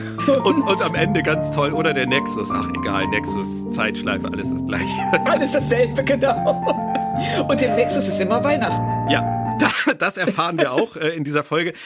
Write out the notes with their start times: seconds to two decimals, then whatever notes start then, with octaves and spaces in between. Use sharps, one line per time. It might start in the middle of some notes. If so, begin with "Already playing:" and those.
Already playing: A2
0.18 F3 D6
0.40 A#5
0.44 C6
0.57 A3 A5
0.70 A#5
0.96 D2 F5
1.34 D3 D#5
1.73 G3 F5
2.07 A#5
2.12 A#3 C6
2.50 F2 D6
2.76 C6
2.88 D3
3.02 A#5
3.27 G3 A#5
3.66 A#3
4.05 F2
4.43 C3
4.82 G3 A#5
4.90 A5
4.98 G5
5.06 A5
5.21 A#3
5.59 D2
5.97 C3
6.27 F5
6.36 F3 G5
6.62 A5
6.75 A3 F5
6.88 G5
7.14 G1 F5
7.33 D#5
7.52 G2 D5
7.67 F5
7.72 D#5
7.91 G3 D5
8.10 D#5
8.29 A#1 D#5
8.48 F5
8.68 A#1 A5
8.87 A5
9.06 A#2 F5
9.26 G5
9.45 A3 A5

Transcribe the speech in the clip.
Und, und, und, am Ende ganz toll, oder der Nexus. Ach, egal, Nexus, Zeitschleife, alles das gleiche. Alles dasselbe, genau. Und im Nexus ist immer Weihnachten. Ja, das erfahren wir auch äh, in dieser Folge.